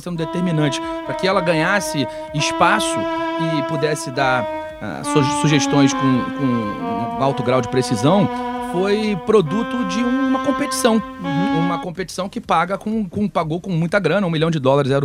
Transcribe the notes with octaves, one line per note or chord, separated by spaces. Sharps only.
E4
E4
D#4
E4
D#4
D4
C#4
C4
C4
A#3
B3
C4
C#4